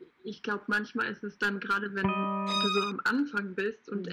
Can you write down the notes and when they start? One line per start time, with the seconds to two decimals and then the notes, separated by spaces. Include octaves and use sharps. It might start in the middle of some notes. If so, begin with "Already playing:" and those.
2.04 G3 D#5
2.49 D#6